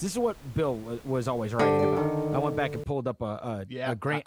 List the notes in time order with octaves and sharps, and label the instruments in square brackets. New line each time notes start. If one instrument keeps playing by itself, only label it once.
[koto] D3 [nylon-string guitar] G4 C5 D5
[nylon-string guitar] G4 D5
D#3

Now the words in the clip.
This is what Bill w- was always writing about. I went back and pulled up a, a yeah, a grant.